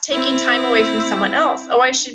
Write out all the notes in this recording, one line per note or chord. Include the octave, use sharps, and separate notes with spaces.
C4 E4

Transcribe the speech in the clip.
taking time away from someone else. Oh i should